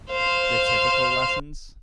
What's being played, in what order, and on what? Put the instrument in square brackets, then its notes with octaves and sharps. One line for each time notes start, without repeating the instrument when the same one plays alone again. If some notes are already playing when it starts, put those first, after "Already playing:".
[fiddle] C5 F5